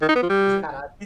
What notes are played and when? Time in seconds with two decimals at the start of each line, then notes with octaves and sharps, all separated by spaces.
0.02 D#3
0.09 D#4
0.16 B3
0.22 F3
0.29 G3